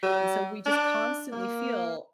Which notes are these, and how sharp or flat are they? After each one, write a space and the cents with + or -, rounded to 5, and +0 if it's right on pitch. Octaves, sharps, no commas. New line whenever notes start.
G3 -45
D4 +5
A#3 +10